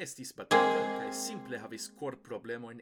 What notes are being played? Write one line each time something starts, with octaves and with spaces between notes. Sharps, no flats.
G#3 A#3 C4 G#4